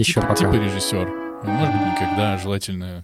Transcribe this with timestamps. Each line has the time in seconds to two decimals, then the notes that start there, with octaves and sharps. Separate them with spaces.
0.17 C#3 E3 B3 E4
1.47 D4 D#4 G5